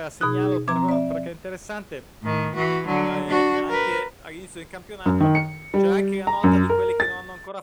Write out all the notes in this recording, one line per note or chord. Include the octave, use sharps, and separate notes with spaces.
B2 D#4 G#4 D#6 F#6
F3 C4 A#5 D6 G#6
C4 D5 E5
A2 D#3
E3 F#4
D3 F#3
D4 F#4
A#4 B4
F#2
D#3
C#7
G3
A#5
F#2
A#4
A6